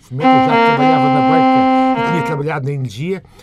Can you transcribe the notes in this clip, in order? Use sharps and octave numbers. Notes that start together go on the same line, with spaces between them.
C4
A#3
C4
A#3